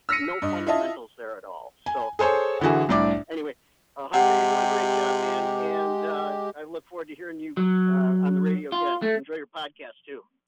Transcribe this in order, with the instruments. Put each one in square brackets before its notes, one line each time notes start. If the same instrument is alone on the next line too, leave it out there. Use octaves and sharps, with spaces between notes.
[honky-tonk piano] E6 F6 A#6 B6 C#7 D#7
G2 D#5
E4 F4 D#5 E5 A5
[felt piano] G#5
G#4 A4 C5 C#5 G#5
D3 E3 E4 F#4 G#4
C2 A2 D4 E4 D5 D6
[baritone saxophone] C3 [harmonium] G#3 G4 [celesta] F#5
[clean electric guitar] F#3
F4
A3